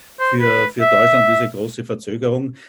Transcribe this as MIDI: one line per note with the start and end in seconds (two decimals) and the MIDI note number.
0.20 0.33 72
0.40 0.66 71
0.81 1.45 76